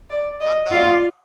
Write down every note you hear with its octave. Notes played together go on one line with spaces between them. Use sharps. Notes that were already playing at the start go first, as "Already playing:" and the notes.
D5
D#5
F4 D5